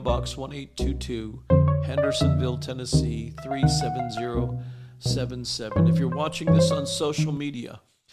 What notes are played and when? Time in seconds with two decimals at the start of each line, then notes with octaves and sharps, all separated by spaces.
0.08 C2 B2 D5
0.79 C2 B2
1.50 F2 D3 C5
1.68 C#5
1.98 D5
2.04 D#5
2.21 F2 D3 E5
2.93 D2 C3 D#3
3.38 E5
3.51 F5
3.63 D2 C3 D#3 F#5
3.81 F#5
3.99 F5
4.17 F5
4.35 C2 B2
5.06 C2 B2
5.71 C5
5.76 G2 E3 C#5
6.12 C5
6.47 G2 E3 C#5
6.59 C5
6.71 C#5
7.18 D#3